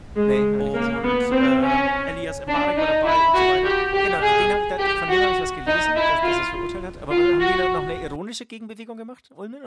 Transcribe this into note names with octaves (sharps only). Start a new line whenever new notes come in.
G#3
A#3
B3
C4
C#4
D4
D#4
E4
F#4
G4
G4
G#4
G4
F#4
D#4
E4
F4
F4
F#4